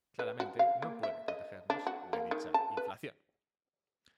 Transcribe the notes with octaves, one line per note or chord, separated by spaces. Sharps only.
B4
F#4
F5
A#3
E5
D#5
D4
F#4
A#3
D#3
A5
B4